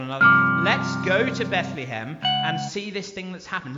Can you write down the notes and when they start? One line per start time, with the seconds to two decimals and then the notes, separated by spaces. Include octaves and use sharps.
0.21 G2 C3 F3 D6 F6
2.22 C#2 F#5